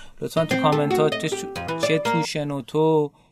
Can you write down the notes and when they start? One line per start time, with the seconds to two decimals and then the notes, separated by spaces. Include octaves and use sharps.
0.37 D#4
0.51 C4
0.72 A3
0.91 F#4
1.12 D#5
1.32 G4
1.56 F2
1.68 E3
1.83 D5
2.05 A#3